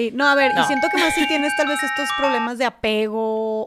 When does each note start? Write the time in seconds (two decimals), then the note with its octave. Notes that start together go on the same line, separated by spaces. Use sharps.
0.22 G6
0.41 G#5
0.57 G6
0.77 C#7
0.97 D7
1.20 F7
1.48 G6
1.67 E6
1.79 A#6
1.96 F7
2.10 D6
2.24 A5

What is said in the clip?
No, a ver, y siento que más si tienes tal vez estos problemas de apego